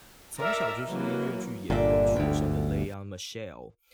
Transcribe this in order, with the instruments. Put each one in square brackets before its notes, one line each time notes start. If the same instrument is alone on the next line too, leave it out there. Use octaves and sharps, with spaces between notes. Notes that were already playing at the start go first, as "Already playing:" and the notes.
[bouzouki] A2 D#4 [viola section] A#4 D5 E5
[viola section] E3 F#3 A#3
[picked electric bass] G1 A#2 [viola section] D3 [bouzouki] D5 E5
[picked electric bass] G1 D2 [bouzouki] B4 G5